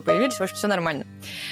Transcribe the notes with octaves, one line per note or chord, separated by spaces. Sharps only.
D#5